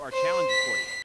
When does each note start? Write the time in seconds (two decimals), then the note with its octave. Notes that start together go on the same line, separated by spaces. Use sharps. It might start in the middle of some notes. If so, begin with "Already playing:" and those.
0.13 C5
0.50 B6 C7